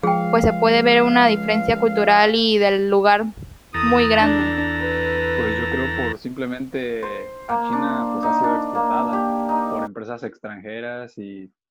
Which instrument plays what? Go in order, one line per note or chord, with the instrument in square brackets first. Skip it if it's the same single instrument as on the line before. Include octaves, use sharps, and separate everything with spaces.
[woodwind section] C#2 F5 [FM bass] F3 [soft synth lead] G#3 [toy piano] G#4 G5
[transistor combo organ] E2 A4 A#5 [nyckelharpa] D#6
[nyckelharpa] D4
B4
[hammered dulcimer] C5
A#3
D4
D#4
D4
A#3
G4
D#4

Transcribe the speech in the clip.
pues se puede ver una diferencia cultural y del lugar muy grande. Pues yo creo por simplemente a China pues ha sido explotada por empresas extranjeras y